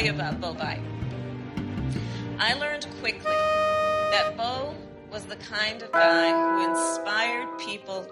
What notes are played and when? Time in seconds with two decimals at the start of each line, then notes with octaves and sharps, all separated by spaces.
0.01 D3
0.32 E2
0.63 A1
1.02 B2
1.57 G1
1.77 C2
1.96 A#1
2.49 F#2
3.25 D#5
5.93 E4 B4 G#5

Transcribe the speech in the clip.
you about Bo Biden. I learned quickly that Bo was the kind of guy who inspired people